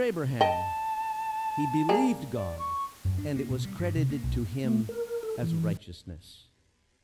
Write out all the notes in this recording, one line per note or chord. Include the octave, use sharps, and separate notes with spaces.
D#5 G5 A5
G3 A#3 G#4
D5
C#6
F#2
D4
A#3
B2
G3
G2
C3
A#3
B1
A3
A#4
A4
E3